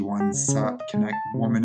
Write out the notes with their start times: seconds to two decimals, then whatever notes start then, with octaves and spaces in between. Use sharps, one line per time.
0.20 G4
0.34 C#3
0.48 C#3
0.63 B3
0.80 D#5
0.94 G#3
1.13 A5
1.34 C3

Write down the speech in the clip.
won SUP Connect Woman